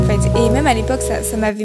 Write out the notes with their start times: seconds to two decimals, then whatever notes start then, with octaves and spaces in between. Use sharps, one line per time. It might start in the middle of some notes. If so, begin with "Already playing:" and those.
Already playing: C#2 B2 F#3 B4 D#5
0.34 G#4 B4